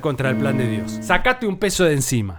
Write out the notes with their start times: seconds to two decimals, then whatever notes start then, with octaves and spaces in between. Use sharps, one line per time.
0.23 A2 D#4